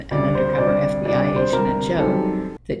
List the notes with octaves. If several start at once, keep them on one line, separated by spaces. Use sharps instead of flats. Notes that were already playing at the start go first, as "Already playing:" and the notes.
D2 C3 G3 D5
C5
C5
D2 C3 G3 D5
D2 C3 G3 D5
D5
C5
D2 C3 G3 A#4
F#2 D#3 G3 C4 A4